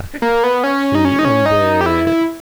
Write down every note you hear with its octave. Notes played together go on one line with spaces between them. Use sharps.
A#3
B3
C#4
D#4
C#4
D#4
C#4
D#4
G4
E4
E4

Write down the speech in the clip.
și unde